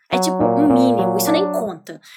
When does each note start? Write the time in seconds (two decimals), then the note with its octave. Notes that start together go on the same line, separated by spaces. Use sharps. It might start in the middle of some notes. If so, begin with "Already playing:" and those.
0.13 F#3
0.41 A#2
0.70 A#2
0.99 F#3
1.27 D4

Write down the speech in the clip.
É. tipo um mínimo. Isso nem conta.